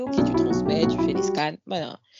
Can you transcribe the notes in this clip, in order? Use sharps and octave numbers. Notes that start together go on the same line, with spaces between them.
C#4
B1 D4
F#3 E4
B1 F#4
A2 G4
B1 F#4
F#3 E4
G3 F#4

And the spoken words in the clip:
Ok, tu transmets, tu fais les scans, voilà.